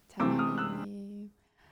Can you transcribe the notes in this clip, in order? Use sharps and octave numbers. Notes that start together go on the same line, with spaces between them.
C3 E3 A3 C4 D6 E6
D#6 F6
E6 F#6